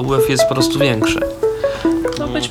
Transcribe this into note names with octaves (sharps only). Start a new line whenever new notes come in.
A4
E5
E4
C#5
E4
C#5
A4
C#5
E4
B4